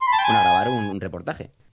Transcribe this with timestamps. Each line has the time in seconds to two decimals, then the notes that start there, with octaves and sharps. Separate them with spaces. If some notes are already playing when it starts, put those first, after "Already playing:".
0.01 C6
0.07 B5
0.13 A5
0.18 G5
0.24 G#5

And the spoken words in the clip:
bueno, a grabar un reportaje